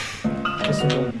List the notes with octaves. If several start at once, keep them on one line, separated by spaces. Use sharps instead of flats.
C#2
D#6 F6 E7 F#7
A1 G3 D#5
B3 F#4 F7